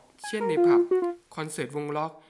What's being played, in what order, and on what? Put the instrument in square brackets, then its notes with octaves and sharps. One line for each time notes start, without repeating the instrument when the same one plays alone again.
[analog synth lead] G#5
A#4
F4
F#4
F4